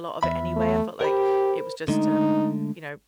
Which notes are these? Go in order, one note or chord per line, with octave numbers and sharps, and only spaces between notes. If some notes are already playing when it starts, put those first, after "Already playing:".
E2 E5 B5
A3
G4 A#4 C5 B5
D3 G#3 A3 D#4